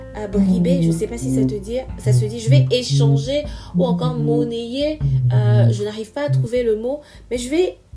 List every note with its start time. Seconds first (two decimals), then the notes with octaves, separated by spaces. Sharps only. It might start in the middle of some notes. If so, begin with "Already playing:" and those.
0.35 G3
0.46 F#3
0.57 F3
0.68 F3
0.78 E3
1.20 C3
2.05 B2
2.46 C3
2.89 C#3
3.74 F3
3.88 F3
4.02 D#3
4.16 D3
5.01 C#3
5.11 C3
5.22 B2
5.32 B2
5.43 A#2
6.28 C3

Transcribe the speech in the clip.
euh, briber, je ne sais pas si ça te dit, ça se dit, je vais échanger ou encore monnayer. je n'arrive pas à trouver le mot, mais je vais